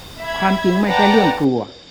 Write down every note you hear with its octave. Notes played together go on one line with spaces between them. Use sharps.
E5 B5 G#6
B4 D5 F#5 G5 A5 A#5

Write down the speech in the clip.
ความจริงไม่ใช่เรื่องกลัว